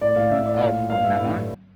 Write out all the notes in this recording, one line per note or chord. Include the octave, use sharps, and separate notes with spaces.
A2 D5
A2 F5
A2 E5
A2 D5
A#2 F5
A#2
G2 F5
G2 E5
A2
A2